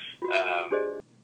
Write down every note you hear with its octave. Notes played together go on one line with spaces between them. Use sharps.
F4 F#4
D4 G4 G#4 C5 D5 D#5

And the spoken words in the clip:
Um,